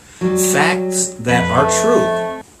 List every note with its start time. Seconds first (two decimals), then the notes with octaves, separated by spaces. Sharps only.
0.21 F#3 G3
1.28 F2 B4
1.57 A3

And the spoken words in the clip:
Facts that are true